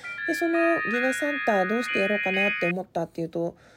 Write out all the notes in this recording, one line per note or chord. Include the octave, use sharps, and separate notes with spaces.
F6 B6 D7
G#6 A6
D#6 G#6 A#6 D#7
F#6 G#6 A#6 C7
F#6 A#6 C7 D7 D#7 F#7
G#6 A#6 C7 C#7 D#7 F#7